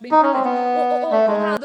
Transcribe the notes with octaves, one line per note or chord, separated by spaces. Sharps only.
D#4
C#4
C4
B3
A3
G#3